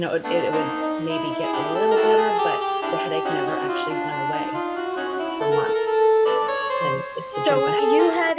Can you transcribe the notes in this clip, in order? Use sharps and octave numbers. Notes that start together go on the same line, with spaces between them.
A3 B3 D4
A#3 C4 D#4
D#4
E4
E4
G#4
D4 E4 G4
A4
A#4
E4 F#4 A4
G#4
G4
G4
D4 E4 G4
G4
C#4 D#4 F#4
C#4 D#4 F#4
F4
D4
D4
D#4
F4
F#4
C#4 D#4 F#4
E4
A4
A#4
A4
A#4
A4
A4 B4 D5
C#5
C5
G#4
G#4
A4
F4 G4 A#4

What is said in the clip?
know, it, it would maybe get a little better, but the headache never actually went away for months. And so you had